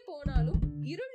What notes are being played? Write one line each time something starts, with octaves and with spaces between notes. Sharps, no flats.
D3
D#3
D#3
D3